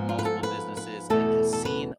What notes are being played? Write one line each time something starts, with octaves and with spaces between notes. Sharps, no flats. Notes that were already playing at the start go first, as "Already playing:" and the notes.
Already playing: G#2 F3 B3
F4
B4
A4
B4
B4
E2 B2 A3 A4
A4
B4